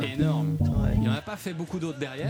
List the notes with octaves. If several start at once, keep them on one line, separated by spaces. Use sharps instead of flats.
D#3 C#4
F#2 D3 A#3
G1 F2 B2 G#3
A2 A3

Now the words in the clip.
Tube énorme. Ouais. Il n'en a pas fait beaucoup d'autres derrière.